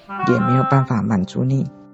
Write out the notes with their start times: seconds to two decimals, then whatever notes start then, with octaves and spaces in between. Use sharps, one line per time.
0.09 G3
0.18 F#4
0.28 F4
0.37 C4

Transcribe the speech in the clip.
也没有办法满足你。